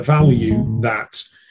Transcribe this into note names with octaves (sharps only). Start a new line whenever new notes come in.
G#1 F#3
F#2 C#3
A1 G#3
A2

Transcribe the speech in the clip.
value that